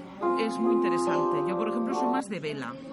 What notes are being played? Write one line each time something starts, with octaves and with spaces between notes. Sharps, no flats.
C4 F4 G#4
C4 F4 G#4
D4 G4 C5
D4 G4 C5
A3 D4 F#4